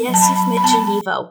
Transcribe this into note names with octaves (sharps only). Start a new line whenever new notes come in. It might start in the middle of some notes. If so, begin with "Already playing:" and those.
Already playing: B3
F#3
A5
B5
F#3
B5
B3 A5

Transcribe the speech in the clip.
Yes, you've met Geneva.